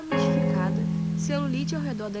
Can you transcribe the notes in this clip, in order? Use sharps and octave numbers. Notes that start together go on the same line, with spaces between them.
E2 G#2 C4 G#4 C#5